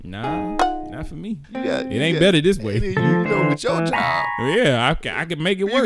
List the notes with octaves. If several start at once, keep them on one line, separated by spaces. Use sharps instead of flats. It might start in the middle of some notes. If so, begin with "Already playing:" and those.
D#4 G#4
F4 F#5
C4
F3 A4
D3 E3 C5
E3
G#5 A#5 B5 C#6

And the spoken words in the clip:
Nah, not for me. You got It you ain't got- better this way. You, you know, with your job, Yeah, I, I can make it you work.